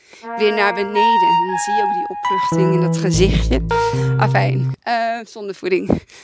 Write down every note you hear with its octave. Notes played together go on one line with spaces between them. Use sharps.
A#3
A#5
G#5
B5
E3
A1
A#4
C3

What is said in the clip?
weer naar beneden. En dan zie je ook die opluchting in dat gezichtje. Afijn, uh, zonder voeding.